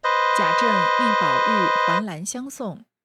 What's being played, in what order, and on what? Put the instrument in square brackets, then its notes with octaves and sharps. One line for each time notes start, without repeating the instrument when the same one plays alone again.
[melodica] B4 C5 D#5